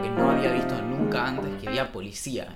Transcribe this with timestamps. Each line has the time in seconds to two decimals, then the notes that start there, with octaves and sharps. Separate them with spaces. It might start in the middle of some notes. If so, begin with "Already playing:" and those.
Already playing: G3 G4
0.17 F3 A#3 C#4 F4
0.30 D#4
0.44 F3 F4
0.57 C3
0.97 D#3 G#3
1.38 G2
1.67 C4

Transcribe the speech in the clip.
que no había visto nunca antes, que había policía.